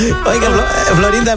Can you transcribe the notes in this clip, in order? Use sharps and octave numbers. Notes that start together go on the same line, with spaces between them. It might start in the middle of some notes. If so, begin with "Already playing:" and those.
F#4
E4
F#4
G4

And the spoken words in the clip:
Oiga, eh, Florinda